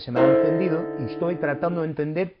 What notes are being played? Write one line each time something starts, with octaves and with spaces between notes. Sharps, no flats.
D3 D#4 E4 A#4 C5 E5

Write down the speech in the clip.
se me ha encendido y estoy tratando de entender